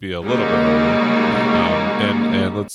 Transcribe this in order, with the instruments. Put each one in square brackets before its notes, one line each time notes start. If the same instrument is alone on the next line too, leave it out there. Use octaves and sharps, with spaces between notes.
[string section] C#3 G3 G#3 A#3 D#4 F#4